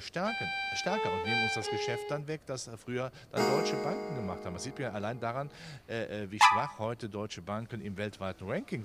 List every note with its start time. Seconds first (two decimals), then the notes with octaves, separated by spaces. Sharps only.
0.25 G5
0.89 A4
1.26 G5
1.64 G#4
3.37 G#3 A#3 D#4 F#4
6.41 G#5 A5 B5 D6 D#6